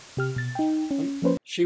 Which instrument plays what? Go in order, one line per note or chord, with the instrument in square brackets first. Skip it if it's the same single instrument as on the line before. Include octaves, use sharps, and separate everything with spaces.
[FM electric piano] C3 G4 F6
B2 A6
D#4 G5
C#4
F3 A#3 C#4 B4 C5